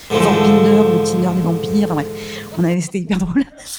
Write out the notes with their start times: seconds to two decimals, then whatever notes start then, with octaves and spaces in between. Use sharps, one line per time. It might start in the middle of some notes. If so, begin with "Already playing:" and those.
0.10 G#2 D3 E3 F3 A3